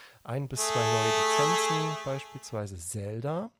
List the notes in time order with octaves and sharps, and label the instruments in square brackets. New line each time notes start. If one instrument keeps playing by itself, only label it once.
[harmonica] A3 G#4